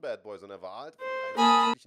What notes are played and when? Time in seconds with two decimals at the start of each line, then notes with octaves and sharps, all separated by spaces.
1.01 C5
1.37 A#3 G#5 A5 B5 D#6